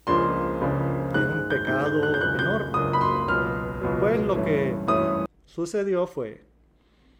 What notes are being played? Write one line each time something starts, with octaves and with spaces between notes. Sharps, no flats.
C#2 C#3 F3 A#3 D4 C6
C#2 C#3 F3 A#3 D4
G#2 D#3 G#3 F#6
G6
G#2 D#3 G#3 G6
G6
F#6
G6
C#2 C#3 F#3 A#3 D4 F#6
G6
C#2 C#3 F#3 A#3 D4 D#6
B5
C6
C#2 B2 F#3 F6
C#2 B2 F#3
G2 E3 A3 C#4
G2 E3 A3 C#4 D#6